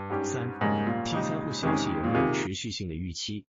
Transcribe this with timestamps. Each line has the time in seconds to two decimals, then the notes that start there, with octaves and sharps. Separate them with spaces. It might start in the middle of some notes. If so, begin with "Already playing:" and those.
Already playing: G2
0.10 G#2 G3 C#4 G4
0.61 F2 G#2 C#3 G3 A#3 C#4
0.87 A#2
1.12 C#3 G#3 D#4 G4
1.63 F2 C3 D#3 G#3 C#4 G#4
2.04 A#2
2.14 C3 D#3 A#3 F4 G#4